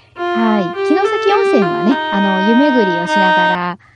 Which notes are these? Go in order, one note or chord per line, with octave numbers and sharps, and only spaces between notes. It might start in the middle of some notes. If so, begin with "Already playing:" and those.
F4
G4
A4
G4
F4
D#4
D#4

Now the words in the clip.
はい。城崎温泉はね、あの、湯巡りをしながら、